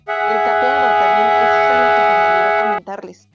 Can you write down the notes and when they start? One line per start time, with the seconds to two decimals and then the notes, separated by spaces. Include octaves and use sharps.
0.08 G#4 E5 F#5